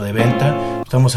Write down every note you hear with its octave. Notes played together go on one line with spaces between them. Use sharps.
A2 A3 C4 C#4 F4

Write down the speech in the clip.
de venta, estamos